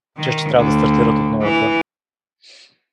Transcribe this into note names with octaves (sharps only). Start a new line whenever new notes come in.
D#3
D2
E3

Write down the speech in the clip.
че ще трябва да стартират от нулата?